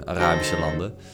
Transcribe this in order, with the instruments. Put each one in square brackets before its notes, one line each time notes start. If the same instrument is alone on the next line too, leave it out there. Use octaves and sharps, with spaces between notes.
[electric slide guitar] D3 D#4 [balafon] F#4 G#5 A5 [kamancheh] A4 C5 [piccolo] A#6